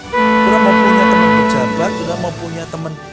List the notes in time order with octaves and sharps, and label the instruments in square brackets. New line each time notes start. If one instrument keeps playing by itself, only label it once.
[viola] A3 B4